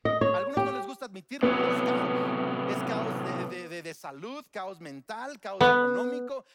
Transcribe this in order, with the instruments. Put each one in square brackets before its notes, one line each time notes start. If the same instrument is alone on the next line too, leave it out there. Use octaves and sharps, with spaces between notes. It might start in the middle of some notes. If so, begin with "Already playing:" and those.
[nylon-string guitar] D#5
C#5
G4
[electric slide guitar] A2 C3 F#3 [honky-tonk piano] B3
[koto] B3